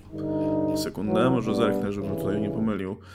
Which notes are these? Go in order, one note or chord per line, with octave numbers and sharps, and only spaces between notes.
G2 D3 D#4
E3 F#3
G3 B3 D4
C2 G2 C#3 E3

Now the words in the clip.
sekundę, może zerknę, żebym tutaj nie pomylił.